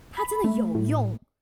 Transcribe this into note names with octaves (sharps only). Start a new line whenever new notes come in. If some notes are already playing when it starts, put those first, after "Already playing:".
B5
A3
A2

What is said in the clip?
它真的有用，